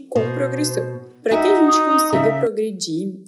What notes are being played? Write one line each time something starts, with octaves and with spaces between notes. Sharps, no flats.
B2 C5
D#4 F#4 E5 G#5
D#6
C#3 E5